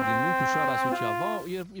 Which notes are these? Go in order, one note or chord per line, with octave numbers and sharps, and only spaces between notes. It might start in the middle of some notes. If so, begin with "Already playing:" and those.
Already playing: C4
F4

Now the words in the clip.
din Luncușoara, Suceava. E, e